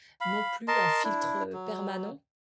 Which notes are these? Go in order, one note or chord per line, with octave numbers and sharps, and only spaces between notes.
F5 B5
A#4 D#5 A5 C6
D4 E4
F#3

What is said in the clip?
non plus un filtre permanent